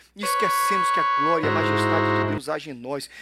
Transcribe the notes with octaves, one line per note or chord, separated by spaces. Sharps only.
B4 C#5
G#2 E4 F#4 C5 A#5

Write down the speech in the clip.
e esquecemos que a glória e a majestade de Deus agem em nós.